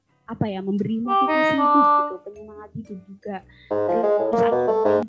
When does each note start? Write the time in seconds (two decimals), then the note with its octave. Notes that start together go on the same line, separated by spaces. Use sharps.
1.08 G4
1.28 D#4
1.58 D4
3.71 G#2
3.88 F3
4.03 G#3
4.19 A2
4.33 A#3
4.51 B2
4.68 A3
4.85 G#2